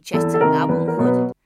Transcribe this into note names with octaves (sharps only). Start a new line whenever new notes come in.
E2 A4
A4
C3 D#3 A#4
E2 B4
A#4
B2 F#3
B4